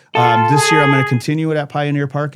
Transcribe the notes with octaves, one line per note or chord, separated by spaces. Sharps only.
F4 A4
G#4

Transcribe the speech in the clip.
Um, this year I'm going to continue it at Pioneer Park.